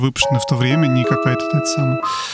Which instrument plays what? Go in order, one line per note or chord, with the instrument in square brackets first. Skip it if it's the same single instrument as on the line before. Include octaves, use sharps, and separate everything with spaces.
[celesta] C#5 G#5 A#5
[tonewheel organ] E4 E5 E6
[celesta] G#4 D6
C6 D#6 E6